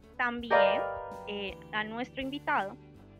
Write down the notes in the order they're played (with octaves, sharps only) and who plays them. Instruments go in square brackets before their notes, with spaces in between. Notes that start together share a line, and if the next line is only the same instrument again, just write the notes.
[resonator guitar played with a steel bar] G4 A#4 B4 D5 D#5 F5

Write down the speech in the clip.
también a nuestro invitado,